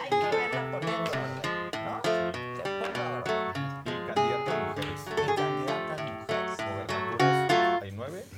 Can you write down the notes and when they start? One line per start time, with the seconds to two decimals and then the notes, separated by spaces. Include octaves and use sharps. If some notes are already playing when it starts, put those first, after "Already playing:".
0.12 G#4
0.22 F3 G#3
0.32 A4
0.52 C3
0.82 E3
0.87 A3
1.13 C3
1.44 F3 G#3
1.73 A2
2.04 F3 A3
2.34 B2
2.65 G3
2.95 B2
3.26 F#3 A3
3.55 C#3
3.86 F3 G#3
4.16 C3 G#4
4.46 D#3 F#3 A3
4.76 D3
5.06 F#3 A3
5.17 A4
5.28 G#4
5.37 D3 G4
5.68 F3 A3
5.98 A2
6.29 F#3 A3
6.59 A2
6.89 F#3 A3
7.19 C#3 F#4
7.49 F#3 A3 F4